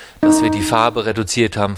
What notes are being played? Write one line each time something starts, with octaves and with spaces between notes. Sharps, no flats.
D#4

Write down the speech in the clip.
dass wir die Farbe reduziert haben.